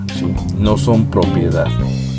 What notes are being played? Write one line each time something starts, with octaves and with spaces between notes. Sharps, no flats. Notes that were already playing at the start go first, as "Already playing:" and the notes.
C#3 C4
F2
F2
C#3 C#4
C#3
F2
C4
C#3 C#4
C#3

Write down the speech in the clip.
¿sí? no son propiedad